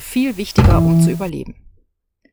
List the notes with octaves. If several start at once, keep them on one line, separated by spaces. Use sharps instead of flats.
G2
F#2
E3